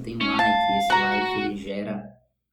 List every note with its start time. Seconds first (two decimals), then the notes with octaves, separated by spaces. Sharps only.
0.21 C#4
0.39 F5 A5
0.90 F#4 F#5 A#5